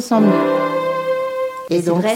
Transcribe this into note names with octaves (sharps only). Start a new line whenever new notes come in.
E3 G3 D4 C5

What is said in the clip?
sent mieux. Et donc vrai.